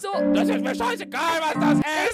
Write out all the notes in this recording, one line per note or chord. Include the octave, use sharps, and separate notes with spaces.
G3 A#3 D4 C5 D5
D#3 F#3 A#3 D4